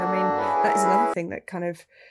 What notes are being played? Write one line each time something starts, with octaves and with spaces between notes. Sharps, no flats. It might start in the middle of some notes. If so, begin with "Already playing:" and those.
Already playing: A#3 D4 F#4 A4
C#4 E4 G#4 B4
A#4
B4